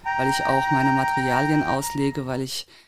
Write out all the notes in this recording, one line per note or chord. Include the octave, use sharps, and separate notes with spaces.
G5 A#5